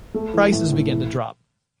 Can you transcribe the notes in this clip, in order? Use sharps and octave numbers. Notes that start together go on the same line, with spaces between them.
A3
E3
A2
A2
E3